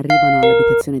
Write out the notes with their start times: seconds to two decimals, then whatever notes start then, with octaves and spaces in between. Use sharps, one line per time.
0.10 F5
0.43 A#4